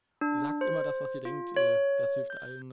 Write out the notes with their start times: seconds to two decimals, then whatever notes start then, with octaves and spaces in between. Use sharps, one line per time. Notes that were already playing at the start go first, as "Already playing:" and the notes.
0.21 D4
0.61 C5
1.25 F4
1.56 C#5
2.30 G6